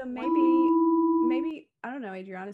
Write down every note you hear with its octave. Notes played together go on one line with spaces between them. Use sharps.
D#4 E4 B5